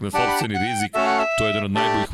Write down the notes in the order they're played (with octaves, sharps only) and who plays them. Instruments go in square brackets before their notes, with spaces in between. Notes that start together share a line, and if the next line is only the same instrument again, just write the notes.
[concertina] D4 G4 D5 F#5 [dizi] A5
[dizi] B5
A5
F#5
G5
F#5
[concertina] A3 C#4 F#4 A4 [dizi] E5
[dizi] F#5
E5
[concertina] A3 D4 G4 D5